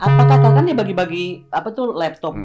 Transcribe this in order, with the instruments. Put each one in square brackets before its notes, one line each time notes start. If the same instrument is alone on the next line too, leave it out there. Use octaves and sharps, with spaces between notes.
[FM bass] C#3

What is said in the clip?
Apakah kan dia bagi-bagi apa tuh laptop Hmm.